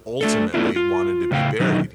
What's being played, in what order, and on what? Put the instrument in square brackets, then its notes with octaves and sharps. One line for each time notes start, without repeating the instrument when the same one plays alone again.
[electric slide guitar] A3 D4 A4
A3 B3 D4 E4 F4
F4
A2 C#3 A3 B4 F5 G5
B2 D3 D#3 F#3 D#4